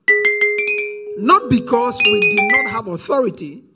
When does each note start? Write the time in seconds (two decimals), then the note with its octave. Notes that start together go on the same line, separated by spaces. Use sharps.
0.08 G#4 B6
0.25 C7
0.41 G#4 C7
0.58 D7
0.67 D#7
0.74 G#4 D7
1.07 G#4
1.40 B4
1.73 G5
2.00 D#7
2.05 G#4 F7
2.22 D#7
2.37 G5 D7
2.50 B6
2.54 C7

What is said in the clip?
Not because we did not have authority,